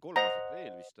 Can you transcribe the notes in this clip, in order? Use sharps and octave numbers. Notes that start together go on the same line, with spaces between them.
C5 D#5 F#5 A#5